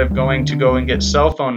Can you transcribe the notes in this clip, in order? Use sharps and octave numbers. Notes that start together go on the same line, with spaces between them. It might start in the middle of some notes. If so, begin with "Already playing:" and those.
Already playing: D2
G3
D3
D4
D3
D4
D2 B3
D2 G3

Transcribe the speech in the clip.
of going to go and get cell phone